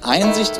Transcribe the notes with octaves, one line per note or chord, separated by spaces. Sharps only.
D#3 A3 E4